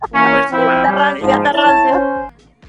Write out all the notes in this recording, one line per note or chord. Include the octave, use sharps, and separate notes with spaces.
E3 A#3 C#4
F3 C4 E4 G5
G3
G#2 F3
E4 C#5 A5
C#4 C5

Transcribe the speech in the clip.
Pues para Está rancia, está rancia.